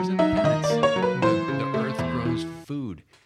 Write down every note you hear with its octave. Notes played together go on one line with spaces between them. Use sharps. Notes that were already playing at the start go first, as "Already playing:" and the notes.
Already playing: F#3
D#4 E5
E5
D#3 D#5
D5
A#3
C#5
F#3
B4
E3 C5
C#3
A3
E2
E3